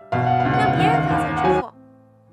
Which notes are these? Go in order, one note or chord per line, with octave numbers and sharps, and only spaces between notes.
B2 F5
F#5
C#2 F5
F#5
F5
D#3 F#5
F5
D#2
F#5
F#3 G#5